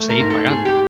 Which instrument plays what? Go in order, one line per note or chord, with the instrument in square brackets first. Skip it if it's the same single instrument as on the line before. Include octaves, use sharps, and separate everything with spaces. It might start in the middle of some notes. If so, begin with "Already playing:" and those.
Already playing: [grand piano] A3
[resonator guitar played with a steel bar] A#4
[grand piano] G#2
[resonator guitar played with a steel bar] A4
[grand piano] G#2 [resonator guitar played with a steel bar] G#4
[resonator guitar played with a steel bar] G4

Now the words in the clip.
seguir pagando.